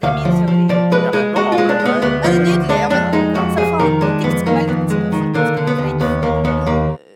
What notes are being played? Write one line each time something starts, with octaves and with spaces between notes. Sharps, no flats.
D2 F5
F3
F3
F3 D5
G#3 B4
G#3 G#4
G#3 F#4
F4
G#3
D4
G#3
B3
D2 B3
F3
D2
G#3 D4
F2 D4
G#3 D#4
F2 F#4
F2 G#4
D#3 A#4
G#3 D4
F2 B3
D#3 A#3
F2 B3
G#3
D#3
D3 A#3
D3
B3
D#2
D#2 B3
D#2 A#3
D#2 B3
D#2 A#3